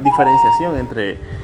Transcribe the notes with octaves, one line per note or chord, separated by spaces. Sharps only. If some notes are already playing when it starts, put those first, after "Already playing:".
G#5
B5
F#5
A#5